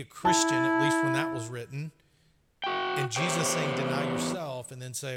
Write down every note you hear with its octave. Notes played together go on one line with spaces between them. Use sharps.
E4 A5
F#4 G5
E2 G4 C5 C#5 G5